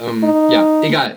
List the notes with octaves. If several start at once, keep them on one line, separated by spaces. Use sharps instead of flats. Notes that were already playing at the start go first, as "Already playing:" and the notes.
D#4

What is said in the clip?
ähm, ja, egal.